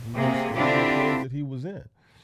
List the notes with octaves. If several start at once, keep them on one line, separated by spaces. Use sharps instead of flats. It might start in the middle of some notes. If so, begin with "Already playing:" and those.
C3 A#3 G#4
D3 C4 D4 E4 F4 G4